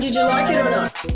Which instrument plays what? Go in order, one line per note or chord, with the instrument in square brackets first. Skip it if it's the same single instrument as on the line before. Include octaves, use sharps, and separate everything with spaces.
[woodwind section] F5
C3 F3 A#3 D#4 D#5 G5
F5
C5 D#5
D#5
C#5